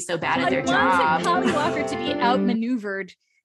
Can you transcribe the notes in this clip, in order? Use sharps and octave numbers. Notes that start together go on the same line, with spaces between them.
C3
C4
C4
C4
C4
C4
F3
A3
C4
C3
A3
C3
F4
D4
G3
G3